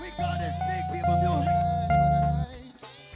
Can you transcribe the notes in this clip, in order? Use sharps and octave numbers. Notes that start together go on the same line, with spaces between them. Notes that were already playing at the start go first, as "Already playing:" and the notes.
F2 D3 F3 F5
F#5
F2 D3 F3 F5
F5
D2 D3 F3 F5